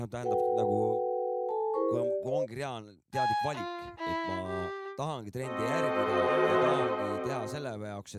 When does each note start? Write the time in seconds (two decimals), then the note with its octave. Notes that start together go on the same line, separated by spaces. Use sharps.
0.22 F#4 A4 B4 F#5 G5
1.49 A4 G#5 A5
1.74 E4 G#4 A#4 C5 C#6
1.94 G4 D5
2.23 C5 D#5
3.14 G#5
3.55 F4
3.98 E4
4.46 G4
5.46 C4 F#4 A4 C5 D#5